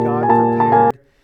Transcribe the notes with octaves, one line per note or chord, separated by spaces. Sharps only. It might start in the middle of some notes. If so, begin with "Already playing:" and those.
Already playing: A#2 G3 A5
G#5
A#2 A5
A5
A#3 G#5